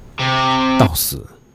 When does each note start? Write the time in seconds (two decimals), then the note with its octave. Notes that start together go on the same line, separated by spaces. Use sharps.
0.20 C3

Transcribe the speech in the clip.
到死